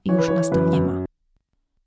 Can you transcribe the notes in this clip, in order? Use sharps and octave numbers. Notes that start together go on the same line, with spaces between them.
E3 C#5
B4
E3 C#5
F#2 B4
F#2